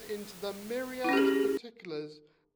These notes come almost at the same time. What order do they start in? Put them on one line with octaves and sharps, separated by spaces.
E4 C#4 G4 G#4